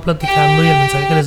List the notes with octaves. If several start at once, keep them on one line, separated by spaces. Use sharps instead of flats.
G4 G5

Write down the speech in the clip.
platicando y el mensaje que les